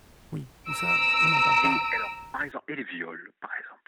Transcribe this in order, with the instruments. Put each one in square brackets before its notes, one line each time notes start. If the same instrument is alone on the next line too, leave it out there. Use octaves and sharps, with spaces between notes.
[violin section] A#5 E6 D7